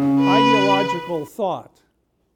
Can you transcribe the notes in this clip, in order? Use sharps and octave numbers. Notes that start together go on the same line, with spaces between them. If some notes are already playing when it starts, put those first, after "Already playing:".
Already playing: C#3
B4